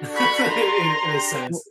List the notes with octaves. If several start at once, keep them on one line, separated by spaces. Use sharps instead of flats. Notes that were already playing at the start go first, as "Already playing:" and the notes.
Already playing: D4 F#4 A4
B5 C#6
A#5 C6
D4 G4